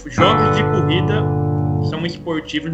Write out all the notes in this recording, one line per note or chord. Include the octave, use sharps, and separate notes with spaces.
G2 A#2 D3 A4 B4